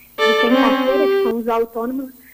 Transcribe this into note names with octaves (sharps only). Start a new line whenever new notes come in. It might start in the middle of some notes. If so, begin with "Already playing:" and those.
A4 D5
C4 C#4
G4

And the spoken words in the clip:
E sem carteira, que são os autônomos,